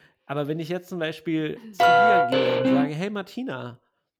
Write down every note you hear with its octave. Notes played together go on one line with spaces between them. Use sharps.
F#4 B4 F5 F6
D4 A4 A#4 C5
C4 E4